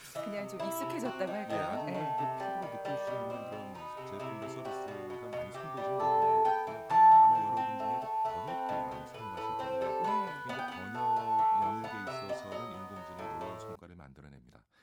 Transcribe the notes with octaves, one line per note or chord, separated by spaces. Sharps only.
E3 D#5
C3
C3 E4
C3
C4 F#4
D#3 D#4
D#3 D#4
A3
D#3
C3
G3
D#3
G3
B2
C4
B2
B3 D#4
C3
C3 E4
C3
G3 F#4
B2
B2
B2
C3 G4
G3
C3 A4
C3
B3 G5
E3
E3 A5
E3
C4
C4
A3
A3
A3 B4
C4
B2
B2
A2 B4
A2 B4
C4 C5
G3 A4
B3 B4
B3
B3 F#5
G5
B3 F#5
A3
A3
E3
E3
B3 F#5
C3 E5
B3 D#5
F#3 D#5
B3
F#3
A2
A2